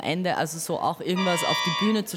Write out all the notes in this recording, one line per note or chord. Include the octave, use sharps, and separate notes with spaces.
C#5 D#5 A#5 B5 D6